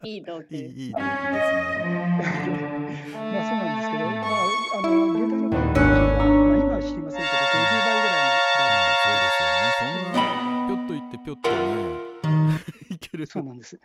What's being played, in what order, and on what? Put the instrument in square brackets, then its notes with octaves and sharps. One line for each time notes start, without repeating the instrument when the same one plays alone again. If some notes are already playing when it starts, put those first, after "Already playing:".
[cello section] C#4
D#5
F3
D3
[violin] A3
C#6
[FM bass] E4
[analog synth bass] A3
[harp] D#2 A3 B3 [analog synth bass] A#2
[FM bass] G#1 [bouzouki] C#4 [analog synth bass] D4 [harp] E6 F#6 C#7
[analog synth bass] D4 [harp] A#5 C#6 E6
[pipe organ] C#5 F5 A5 A#5
[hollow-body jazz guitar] B3 D#5 G5 B5
F4 A#4 E5 F#5 C6
D#3